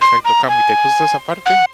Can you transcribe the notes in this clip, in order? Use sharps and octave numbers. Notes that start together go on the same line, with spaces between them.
C6
A#5
G#5
F#5